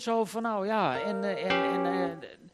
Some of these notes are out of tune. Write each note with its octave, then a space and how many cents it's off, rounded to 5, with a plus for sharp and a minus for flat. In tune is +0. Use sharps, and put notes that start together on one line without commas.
A#4 -20 D5 +0 F5 -30
C#4 +0 G4 +0 B4 -5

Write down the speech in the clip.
zo van nou ja, en, eh, en, en eh,